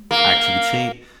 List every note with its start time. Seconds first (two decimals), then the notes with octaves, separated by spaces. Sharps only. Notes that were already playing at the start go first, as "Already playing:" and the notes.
0.11 A#3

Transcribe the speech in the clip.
aktivitet